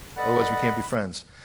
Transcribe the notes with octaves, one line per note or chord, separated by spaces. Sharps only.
A4 B4 D5 D#5 F#5 B5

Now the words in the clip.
otherwise, we can't be friends.